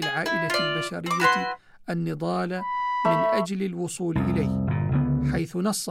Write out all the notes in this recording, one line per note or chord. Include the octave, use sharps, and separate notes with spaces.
G#4
E4
F4 D5
C4 D6
E4 F#4 B4 C6
B5
A3 E5
C2 F2
G1 A#2
C#2 D3 B3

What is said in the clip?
العائلة البشرية النضال من أجل الوصول إليه، حيث نص